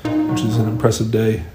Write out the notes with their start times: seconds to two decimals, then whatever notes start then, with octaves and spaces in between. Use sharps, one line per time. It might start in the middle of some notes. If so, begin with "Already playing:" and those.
0.04 A#2 D#4
0.29 F#3
0.53 A#2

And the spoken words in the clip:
which is an impressive day.